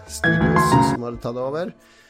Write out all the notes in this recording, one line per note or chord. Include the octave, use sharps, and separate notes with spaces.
E3 G#6
D2
D2 C6
C#3 A#5